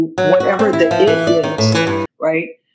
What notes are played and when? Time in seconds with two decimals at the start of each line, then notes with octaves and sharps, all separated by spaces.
0.18 F#3
0.40 F#4
0.59 C4
0.73 E4
0.91 F3
1.07 E3
1.27 D5
1.43 D#3
1.58 A2
1.75 E3
1.87 G2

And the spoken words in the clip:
whatever the it is right?